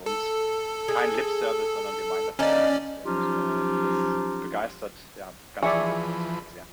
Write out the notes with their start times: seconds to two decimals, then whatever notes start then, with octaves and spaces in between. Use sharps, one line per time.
0.06 A4
0.88 G#4
2.39 D#3 A#3 C#4 D4 D5
3.06 F3 F#3 C#4 D#4 F4 G4
5.63 E3 F3 G#4 B4 D5 E5 C#6